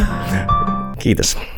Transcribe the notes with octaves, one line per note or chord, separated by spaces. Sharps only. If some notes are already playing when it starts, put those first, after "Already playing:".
Already playing: C3 D5 C6
F2
G3
F2 D6
G3 D6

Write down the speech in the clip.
Kiitos.